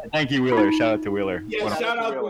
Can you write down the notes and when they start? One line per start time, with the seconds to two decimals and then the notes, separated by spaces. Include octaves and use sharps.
0.52 F4
0.57 D#4